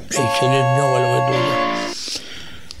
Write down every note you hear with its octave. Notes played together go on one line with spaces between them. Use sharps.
C#5 F5 A5
D4 F4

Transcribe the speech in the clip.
Et Céline, bien, on va l'avoir 12 ans.